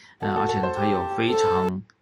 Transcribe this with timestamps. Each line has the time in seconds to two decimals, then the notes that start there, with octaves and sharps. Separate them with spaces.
0.22 F#4 A4
0.36 A4
0.49 A4
0.63 C5
0.76 G4
1.30 A4